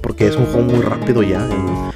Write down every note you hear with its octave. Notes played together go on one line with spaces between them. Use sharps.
D#3
G#3
C#4
D#3
A#2
G#3
D#4
G#4
F#2
C#3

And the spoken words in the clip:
Porque es un juego muy rápido ya en,